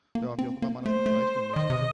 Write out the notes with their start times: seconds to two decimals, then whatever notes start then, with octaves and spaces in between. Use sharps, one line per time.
0.15 A#3
0.39 C4
0.62 A#3
0.86 A3 C5
0.96 A#3
1.06 A3
1.56 D#3 D#5
1.70 C3